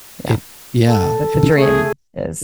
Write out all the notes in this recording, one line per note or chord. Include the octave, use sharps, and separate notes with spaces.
A4
A3 G#4